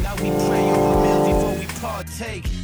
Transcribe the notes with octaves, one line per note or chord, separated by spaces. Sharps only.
D3 F3 G3